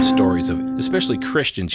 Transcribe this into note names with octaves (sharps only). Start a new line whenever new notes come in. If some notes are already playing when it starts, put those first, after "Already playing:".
Already playing: C4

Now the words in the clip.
stories of, especially Christians,